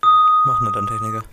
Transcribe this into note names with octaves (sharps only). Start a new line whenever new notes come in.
D#6